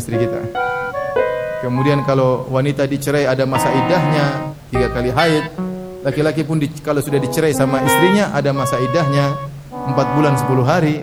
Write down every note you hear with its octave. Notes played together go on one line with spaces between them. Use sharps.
F4 C#5
B4 F#5 G5 F6
C#5 D5 C#6
B4 C5 D#5
G#5 C6
F#2 E3 B3 C4 D#4 A#5
A#1 G4 D#5
B5 E6 F6 G6 A6 C#7
F#3
E3 G#3 B3
C4
A#4
C#5 C#6
B3 C#4 D4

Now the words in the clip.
istri kita. Kemudian kalau wanita dicerai ada masa idahnya tiga kali haid. Laki-laki pun di, kalau sudah dicerai sama istrinya ada masa idahnya empat bulan sepuluh hari.